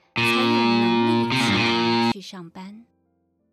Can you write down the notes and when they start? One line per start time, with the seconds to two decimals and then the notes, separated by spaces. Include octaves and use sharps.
0.18 A#2
1.32 C3
1.40 A#2
1.47 G2
1.54 A#2